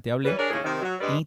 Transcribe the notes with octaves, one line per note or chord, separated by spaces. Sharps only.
E3 G3 C#4 B4
D4 G#4 A#4 C#5
D#2 A2 C#3 G#4
C3 D#3
F#3
G2 G3 G#3 B4 D5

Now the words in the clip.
te hablé y